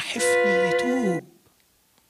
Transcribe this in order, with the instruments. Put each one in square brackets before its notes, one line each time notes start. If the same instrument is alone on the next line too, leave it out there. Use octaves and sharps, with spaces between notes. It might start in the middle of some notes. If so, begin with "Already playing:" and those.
[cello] F4 B4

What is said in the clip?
حفني يتوب.